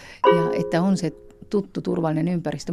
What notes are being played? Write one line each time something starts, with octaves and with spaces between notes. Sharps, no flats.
F4 G#4 C5 B5